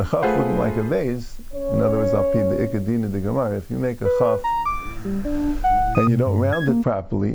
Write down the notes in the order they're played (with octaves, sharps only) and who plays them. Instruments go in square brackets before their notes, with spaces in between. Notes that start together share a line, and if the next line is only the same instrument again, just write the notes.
[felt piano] A3 F4 G#4 B4 C5 F#5
[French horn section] C#4 C#5
[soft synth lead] B4
A#5
D6
G3
D4
F#5
D#6
B2
G2
G#6
A#3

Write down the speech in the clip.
a chaf looking like a vase, In other words, I'll repeat the ikr din of the gemara. If you make a chaf and you don't round it properly,